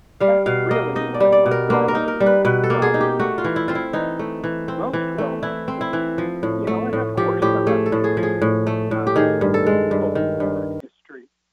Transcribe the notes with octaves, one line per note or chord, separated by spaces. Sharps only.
G3 F5
B2 F5
A#3 D#5
D#4 D#5
D5
G3
D5
B2
A#4
A#3 B4
A#4
D#4
A#4
G3
B4
B2 B4
A4
A#3
G#4
D#4
G4
A3 F#4
F4
E3
E4
C4 F4
E4
E3 D#4
A3
E3
C4
E3
A3
E3 E4
C4
E4
E3
F3
A2
A3
A2
F3 G4
A2 G4
A3 G#4
A4
A2
G#4
F3
G#4
A2
A3
A2
G4
D#3 G#4
G2
A4
G#3
G2
D#3
G2